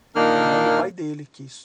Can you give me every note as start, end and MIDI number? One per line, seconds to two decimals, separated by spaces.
0.15 0.83 46
0.15 0.83 51
0.15 0.83 58
0.15 0.80 62
0.15 0.80 63
0.15 0.80 89